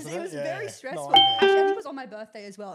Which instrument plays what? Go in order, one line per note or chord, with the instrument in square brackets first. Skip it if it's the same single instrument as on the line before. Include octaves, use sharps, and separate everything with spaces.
[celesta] G5 G7
[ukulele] G4